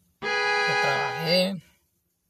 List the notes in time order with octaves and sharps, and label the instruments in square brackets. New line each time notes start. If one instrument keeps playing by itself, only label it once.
[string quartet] G#4 B4 G5 G#5